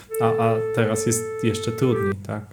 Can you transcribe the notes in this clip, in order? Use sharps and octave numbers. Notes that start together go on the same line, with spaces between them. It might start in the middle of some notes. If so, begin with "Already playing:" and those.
A4
G4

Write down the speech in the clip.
A, a teraz jest jeszcze trudniej, tak?